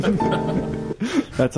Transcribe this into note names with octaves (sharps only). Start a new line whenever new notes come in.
D2 C3 D#3 A3 A5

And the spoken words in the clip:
that's